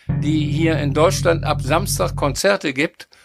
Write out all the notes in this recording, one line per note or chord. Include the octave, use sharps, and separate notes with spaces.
G1 C#3 E3 F#3